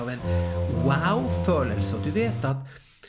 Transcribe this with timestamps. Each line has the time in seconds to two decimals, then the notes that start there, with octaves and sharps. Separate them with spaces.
0.20 F2
0.70 E2
1.18 F2
1.68 G2
2.18 A#2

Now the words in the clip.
av en wow-følelse. Og du vet at